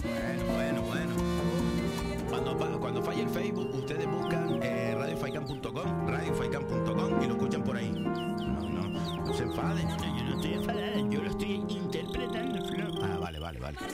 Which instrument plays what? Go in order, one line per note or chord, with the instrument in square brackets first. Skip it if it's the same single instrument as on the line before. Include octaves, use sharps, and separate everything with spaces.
[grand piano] A#2 C#5
F3
C#5
A#3 E5
A#2
F3
F3
E2
A#3
C3
C3
C3 A#4
G#4
E3 G4
G#4
G#3 G#4
G4
G#3 F4
G4
A#2
G#3
C3
C3
G#4
G#3 G4
F4
E3
G4
A#2 C#5
E5
G3 C#5
G#4
G3 G4
G3
C3
C3
E2 F4
G4
C3 G#4
G#3 A#4
G#3
E3 C5
G#2 A#4
F4
A#3 G4
G2
G2
E3
A#3 F4
G#2
G#2
F3
E2 F4
F4
E2 G4
G#4
E3 G#4
E2
G#3 G#4
G#2
F3
G#3
G#3
G#2
G#2 G4
G#3
F3
C3
C3 G4
F4
F3
F4
G3
E3
G3 G4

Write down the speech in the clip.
Bueno, bueno, bueno. Cuando, cuando falla el Facebook, ustedes buscan eh, radiofaikan.com, radiofaikan.com y lo escuchan por ahí. No, no, no se enfaden. No, yo no estoy enfadada, yo lo estoy interpretando, Flo. Ah, vale, vale, vale.